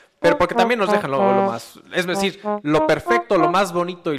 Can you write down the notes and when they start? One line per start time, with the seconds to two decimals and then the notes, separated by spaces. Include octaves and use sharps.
0.24 D4
0.56 A#3
0.87 G#3
1.19 G3
2.14 G3
2.45 G#3
2.76 D#4
3.08 F4
3.39 F4